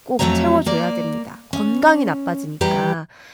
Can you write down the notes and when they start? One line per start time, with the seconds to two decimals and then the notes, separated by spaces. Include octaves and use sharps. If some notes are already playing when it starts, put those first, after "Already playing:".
0.19 F2 F#3 A3 C#5 E5 A#5
0.66 A#3 A#4 D5
1.53 C#4
2.61 E3 G3 G4 B4 G5 A#5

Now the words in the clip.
꼭 채워 줘야 됩니다. 건강이 나빠지니까